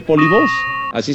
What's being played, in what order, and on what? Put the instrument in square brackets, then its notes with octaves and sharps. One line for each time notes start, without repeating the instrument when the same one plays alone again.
[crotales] C#6 D#6 A#6 E7